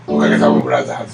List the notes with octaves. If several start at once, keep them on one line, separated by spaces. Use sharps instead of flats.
F3 A3 D4 F#4
F3 A3 D4 F#4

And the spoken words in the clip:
おかげさまブラザー